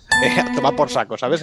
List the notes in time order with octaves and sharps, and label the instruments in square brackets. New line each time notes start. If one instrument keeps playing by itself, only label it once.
[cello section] B3 B4 [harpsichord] A5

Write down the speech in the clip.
eh, a tomar por saco, ¿sabes?